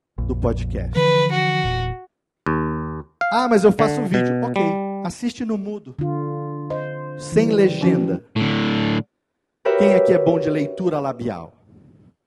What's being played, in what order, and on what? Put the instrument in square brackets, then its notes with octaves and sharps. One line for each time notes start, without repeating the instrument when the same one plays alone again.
[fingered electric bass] A#1 F2
[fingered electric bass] D3 E3 F3 [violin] B4
[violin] F#4
[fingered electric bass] E1 A#2
[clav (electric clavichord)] D#2
F5
D3
B2
G3
[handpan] D3 F4
[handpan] C5 [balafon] D#5
[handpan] E3 G3
[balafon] F3 C#4 F#4
[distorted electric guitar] A2 D3
[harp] F#4 G4 A#4 B4 C#5 E5